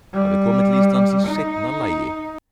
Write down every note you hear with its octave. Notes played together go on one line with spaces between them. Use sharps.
G3
D#4